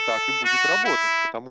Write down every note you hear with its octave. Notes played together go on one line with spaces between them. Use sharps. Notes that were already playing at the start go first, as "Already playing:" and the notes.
Already playing: A4
F#4
E4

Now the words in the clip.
так и будет работать, потому